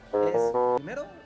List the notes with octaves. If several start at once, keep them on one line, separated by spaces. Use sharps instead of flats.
G#2
A#2
B2